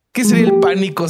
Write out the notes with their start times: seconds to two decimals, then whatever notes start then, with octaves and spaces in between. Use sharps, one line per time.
0.25 G#3
0.32 F3
0.40 A#3
0.47 G4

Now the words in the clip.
que sería el pánico